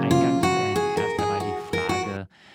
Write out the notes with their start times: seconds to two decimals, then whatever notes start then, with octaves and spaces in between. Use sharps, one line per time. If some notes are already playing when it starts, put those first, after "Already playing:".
Already playing: C#3 F#3 A#3 C#4
0.11 F4
0.43 F#4
0.76 G#4
0.97 A#4
1.18 G#4
1.40 F#4
1.73 A#4
1.89 F#4